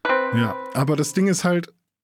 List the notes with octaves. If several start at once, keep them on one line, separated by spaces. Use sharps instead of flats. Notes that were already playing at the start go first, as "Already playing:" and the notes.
C4 B4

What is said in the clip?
Ja, aber das Ding ist halt,